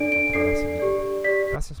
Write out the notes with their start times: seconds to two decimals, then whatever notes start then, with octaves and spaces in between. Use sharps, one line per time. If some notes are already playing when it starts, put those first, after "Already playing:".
Already playing: D4 A4 D5 D7
0.12 D7
0.33 D4 A4 D5 C7
0.80 G4 D5
1.24 G4 D5 B6